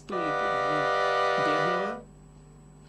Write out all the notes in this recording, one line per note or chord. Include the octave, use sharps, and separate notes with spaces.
G4 B4 D5 D#5 F5 F#5